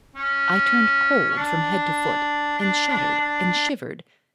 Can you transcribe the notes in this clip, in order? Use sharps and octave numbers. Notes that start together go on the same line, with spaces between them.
C#4
C#4
D4
D4
D4
D4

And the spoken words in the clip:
I turned cold from head to foot and shuddered and shivered